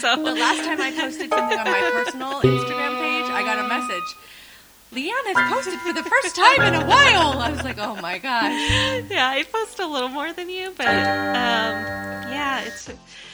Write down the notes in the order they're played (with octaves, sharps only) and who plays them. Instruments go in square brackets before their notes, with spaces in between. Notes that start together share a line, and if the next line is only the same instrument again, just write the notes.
[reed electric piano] D#4
[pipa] C3
A4 D#5 G#5
[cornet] B4
[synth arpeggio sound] C3 [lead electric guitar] B3 [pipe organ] D#6
[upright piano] B5 F6 G6 A6 B6 C7
E1 E2 F6 G#6
[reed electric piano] D4 A#5
[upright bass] G#2
[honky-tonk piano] G2 G5 F6 [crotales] G#6 A#6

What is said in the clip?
So the last time I posted something on my personal Instagram page, I got a message. Leanne has posted for the first time in a while. I was like, oh my gosh. yeah, I post a little more than you, but um yeah, it's